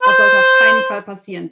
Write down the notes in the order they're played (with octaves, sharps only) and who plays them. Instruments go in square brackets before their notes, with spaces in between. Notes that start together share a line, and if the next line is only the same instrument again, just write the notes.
[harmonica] C5